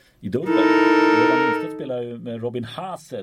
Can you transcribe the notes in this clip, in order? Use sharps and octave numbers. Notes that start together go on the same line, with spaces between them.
D#4 E4 A4 A#4